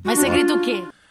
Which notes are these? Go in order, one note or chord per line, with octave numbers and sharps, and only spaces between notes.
F#4
D4
F4